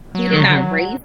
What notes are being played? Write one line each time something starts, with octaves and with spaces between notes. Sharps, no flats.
F#3